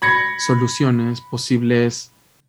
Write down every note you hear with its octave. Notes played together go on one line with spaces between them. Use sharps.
B5 G#6 A#6 C#7